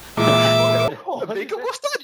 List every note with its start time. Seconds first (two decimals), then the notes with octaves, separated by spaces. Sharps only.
0.17 A#2 E3 G#3 E5 D6